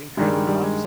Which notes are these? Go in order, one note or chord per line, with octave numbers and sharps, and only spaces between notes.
G2 D#3 G3 G#3
G#3
G3
G#3